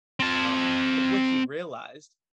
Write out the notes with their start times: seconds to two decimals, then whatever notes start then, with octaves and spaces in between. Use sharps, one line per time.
0.20 C4 A5